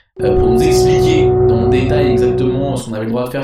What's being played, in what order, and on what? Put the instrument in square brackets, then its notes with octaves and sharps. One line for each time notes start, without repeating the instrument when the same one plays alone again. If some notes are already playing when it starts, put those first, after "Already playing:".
[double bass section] F#1 B1 G2 [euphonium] F#4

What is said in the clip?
euh, pour nous expliquer dans le détail exactement ce qu'on avait le droit de faire